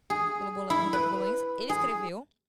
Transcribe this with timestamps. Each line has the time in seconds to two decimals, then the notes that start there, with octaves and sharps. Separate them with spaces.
0.10 G#4
0.70 E4
0.93 B4
1.69 G#4